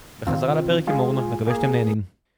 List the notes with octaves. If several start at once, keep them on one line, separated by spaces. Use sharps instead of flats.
C3 D#3 C4 F4
G#3 F4 G#4
A#2 A#3 G#4